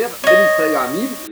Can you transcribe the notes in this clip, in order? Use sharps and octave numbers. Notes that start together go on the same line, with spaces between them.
C#5 D#5